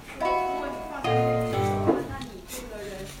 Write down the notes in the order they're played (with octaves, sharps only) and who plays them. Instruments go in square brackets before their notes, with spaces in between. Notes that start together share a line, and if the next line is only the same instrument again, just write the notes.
[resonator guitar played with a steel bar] E4 F#4 [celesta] D#5 F5 B5
[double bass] A#2 [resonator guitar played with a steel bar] F4 [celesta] A4 F#5 D#6 [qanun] D#5
[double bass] G2 [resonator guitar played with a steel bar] D3 [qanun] G3